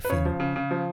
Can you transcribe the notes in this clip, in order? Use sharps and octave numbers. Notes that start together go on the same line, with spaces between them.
B4
C#3 C#5
F3
C#3
C#3
F3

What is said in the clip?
fin.